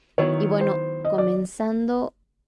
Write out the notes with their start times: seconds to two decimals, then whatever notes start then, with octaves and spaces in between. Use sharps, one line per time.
0.18 D#3 F#3 B3 E4 C#5
0.61 C5
1.05 D#5
1.18 D5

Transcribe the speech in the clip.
Y bueno, comenzando